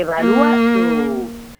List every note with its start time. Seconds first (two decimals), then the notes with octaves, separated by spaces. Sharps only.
0.18 A#3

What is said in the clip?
evalúa su,